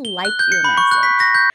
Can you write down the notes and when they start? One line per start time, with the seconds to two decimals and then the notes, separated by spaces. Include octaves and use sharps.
0.05 G7
0.25 F#6
0.39 G6
0.52 C#7
0.64 B5
0.77 C#6
0.91 F#6
1.03 B6
1.20 A#6
1.35 G6